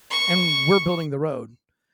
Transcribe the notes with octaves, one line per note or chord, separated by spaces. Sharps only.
C#6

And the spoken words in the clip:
and we're building the road.